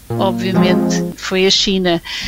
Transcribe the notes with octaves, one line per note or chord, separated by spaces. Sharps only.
A#2
F3 G#3 C4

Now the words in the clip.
obviamente, foi a China.